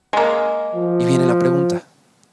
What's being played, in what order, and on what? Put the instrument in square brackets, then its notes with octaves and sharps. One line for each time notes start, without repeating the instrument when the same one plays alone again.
[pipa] G#3 A#3
[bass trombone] F3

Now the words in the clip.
Y viene la pregunta,